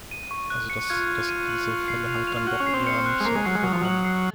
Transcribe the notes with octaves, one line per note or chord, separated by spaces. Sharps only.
D#7
C#6
F#6
C#7
F4 G#6
G#6
D#7
F#7
C#6
C7
F7
F7
F4
F#4 F6
C#4
C7
C4
C#7
F#6
G#3
A#3 C7
G#3
F#3 C7
G#3
F#3 D#6
F3
F#3 F#7
C7